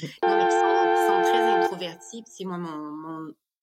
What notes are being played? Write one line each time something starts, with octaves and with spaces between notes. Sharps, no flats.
F4 A4 G5